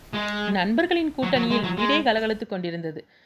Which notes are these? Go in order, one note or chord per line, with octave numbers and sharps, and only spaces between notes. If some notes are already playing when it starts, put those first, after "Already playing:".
G#3
F#3
F#3
G#3
F#3
G#3